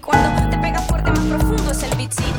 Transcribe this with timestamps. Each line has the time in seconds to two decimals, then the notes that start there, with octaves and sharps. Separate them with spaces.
0.13 G#1 A#3 G#5 A5 F#6 B6
0.74 F#5
1.05 B1 F6